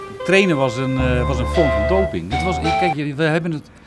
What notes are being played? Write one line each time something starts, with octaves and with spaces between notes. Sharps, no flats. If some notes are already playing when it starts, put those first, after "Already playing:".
C5
D2
E5
D#2 F#5
A3 G5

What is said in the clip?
trainen was een, eh, was een vorm van doping. Het was, kijk, je- we hebben het,